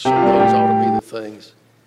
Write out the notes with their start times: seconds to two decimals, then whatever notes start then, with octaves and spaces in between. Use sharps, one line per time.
0.05 C3 G4
0.16 F4
0.23 G3 A#3 G4
0.39 A2 G4